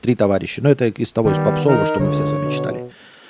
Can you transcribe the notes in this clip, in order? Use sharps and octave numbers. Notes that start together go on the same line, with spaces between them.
D#3 G3 B3
D#4 A#4
C#2 D3 C#5
B2